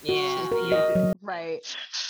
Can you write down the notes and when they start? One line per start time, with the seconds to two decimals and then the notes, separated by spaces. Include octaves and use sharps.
0.09 F#4
0.52 A#4
0.72 D#5
0.95 F#3